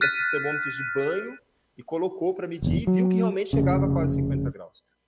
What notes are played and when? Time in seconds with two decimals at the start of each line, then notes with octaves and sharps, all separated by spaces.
0.01 F6 F#6 A6 B6 D#7
2.62 F#1 E2
2.87 F#3
3.53 F1 C#3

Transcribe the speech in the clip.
desses termômetros de banho e colocou para medir e viu que realmente chegava a quase 50 graus.